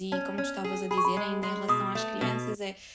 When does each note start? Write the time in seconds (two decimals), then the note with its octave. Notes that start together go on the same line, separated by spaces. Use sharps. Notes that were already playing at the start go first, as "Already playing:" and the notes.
0.12 C#4 A5
0.38 C#4
0.64 G#4
0.91 G#4 B5
0.98 C#6
1.05 B5
1.17 G#3
1.43 G#3
1.68 B2 D#6
1.95 A3
2.21 B2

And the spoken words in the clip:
E como tu estavas a dizer, ainda em relação às crianças, é